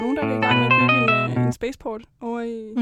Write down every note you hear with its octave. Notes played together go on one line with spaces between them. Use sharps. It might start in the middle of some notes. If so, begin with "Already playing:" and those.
Already playing: A4
A2
A4
B2 B4
C5
B2
D#5
B2 E5
B2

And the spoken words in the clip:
nogen, der er i gang med at bygge en, øh, en spaceport over i Mhm.